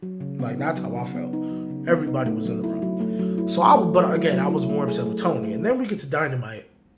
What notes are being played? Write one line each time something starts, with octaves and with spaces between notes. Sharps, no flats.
F#3
C#3
B3
D#4
F#3
C#3
B3
D#4
F#3
C#3
B3
D#4
A3
F#3
E4
F#3
A3
F#3
E4
F#3
A3
F#3
E4
F#3
E4
A3
G#4
A3
E4
A3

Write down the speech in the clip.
Like that's how I felt. Everybody was in the wrong. So I, but again, I was more upset with Tony. And then we get to Dynamite,